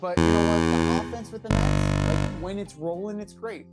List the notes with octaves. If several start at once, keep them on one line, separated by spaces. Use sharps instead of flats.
E2
G1